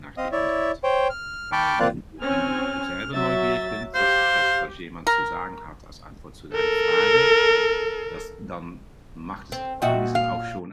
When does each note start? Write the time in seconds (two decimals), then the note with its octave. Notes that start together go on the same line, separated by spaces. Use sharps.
0.17 C4 D#5 F5 D#6
0.32 E4 C#5 D5 E5
0.84 C5 C#5 G5
1.10 F6
1.52 G5 A5 B5 C#6 D6 F6
1.80 A#3 C4 F4 D5 F5 F#6
2.21 C4 C#4 G#5 F6
3.12 F#3 E5 A6
3.94 G4 C5 F5
5.07 A#4
6.53 A4 A#4
9.52 C4
9.82 A#2 F#4 D#5 E5 G5
10.15 F5 F6